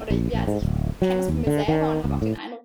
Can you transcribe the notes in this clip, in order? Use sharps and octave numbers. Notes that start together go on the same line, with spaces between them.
A#1
A#1
G#2
D1
F#3
D#2
D3
D#3
C#2
A2